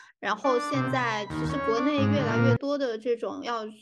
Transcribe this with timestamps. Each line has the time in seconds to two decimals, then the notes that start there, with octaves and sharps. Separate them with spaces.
0.44 D4
0.74 C3
0.95 B5
1.30 D#2
1.49 C#4
1.77 D4
1.98 G#2
2.16 D3
2.29 A#2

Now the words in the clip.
然后现在其实国内越来越多的这种要